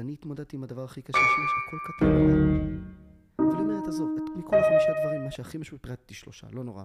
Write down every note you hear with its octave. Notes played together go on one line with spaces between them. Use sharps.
D6 C#7 D7
F#1 D2 D#3 F#3
D#4
D#5